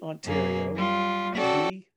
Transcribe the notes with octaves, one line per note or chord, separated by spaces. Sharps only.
F#2 A#3 G#4
G3 F4
C#4 F#4 A4 D5 G5